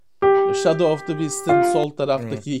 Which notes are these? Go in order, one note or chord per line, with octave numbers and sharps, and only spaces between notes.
G4
F4